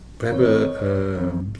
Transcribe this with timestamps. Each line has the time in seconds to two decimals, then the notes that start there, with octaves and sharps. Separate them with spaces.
0.32 E3 C4 C#5
0.45 D#5
0.59 C#5
0.75 G#2
1.17 E3 C4